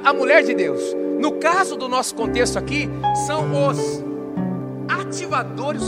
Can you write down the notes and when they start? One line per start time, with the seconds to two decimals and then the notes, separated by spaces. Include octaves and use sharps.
0.09 D4 F#4 G#4 A#4 C#5
3.04 G#5
3.38 D3
3.78 A4
4.37 F#3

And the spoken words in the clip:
a mulher de Deus. No caso do nosso contexto aqui, são os ativadores